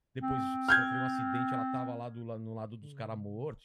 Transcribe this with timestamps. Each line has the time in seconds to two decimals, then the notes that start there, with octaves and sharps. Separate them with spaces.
0.21 C4
0.68 F6 G6 G#6